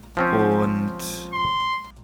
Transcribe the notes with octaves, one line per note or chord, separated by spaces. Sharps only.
F3 C4 C#4
C6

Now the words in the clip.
und